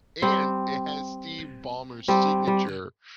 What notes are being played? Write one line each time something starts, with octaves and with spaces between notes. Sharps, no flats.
G3 C4
G3 C4
G3